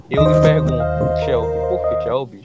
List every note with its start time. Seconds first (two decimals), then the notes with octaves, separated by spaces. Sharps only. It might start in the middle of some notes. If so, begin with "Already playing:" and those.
0.17 D#2 D#3 D#5
0.26 C5
0.33 D#5
0.80 F5
1.01 C5
1.22 A#4
1.43 A#4
1.63 C5
1.84 D#5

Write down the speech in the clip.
Eu lhe pergunto, Shelby. Por quê? Shelby?